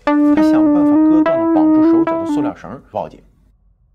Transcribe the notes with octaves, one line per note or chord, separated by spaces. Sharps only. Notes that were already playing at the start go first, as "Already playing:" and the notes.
D4
D#4
D4
D#4
E4
D#4
E4
E4
D4